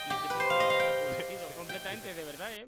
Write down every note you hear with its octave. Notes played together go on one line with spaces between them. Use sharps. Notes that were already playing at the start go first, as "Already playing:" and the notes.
Already playing: D#5 G5
G4
B4
C5
F5
D#5
F5
G5
G5